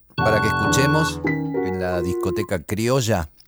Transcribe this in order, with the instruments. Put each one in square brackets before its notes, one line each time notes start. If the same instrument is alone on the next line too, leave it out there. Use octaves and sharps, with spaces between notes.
[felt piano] F1 F#5 [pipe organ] A5 C#6 F#6
[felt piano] E2 D3
[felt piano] D#3 B6 [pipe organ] C#4
[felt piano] F#4 A#4
[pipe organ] F4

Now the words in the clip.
para que escuchemos en la discoteca criolla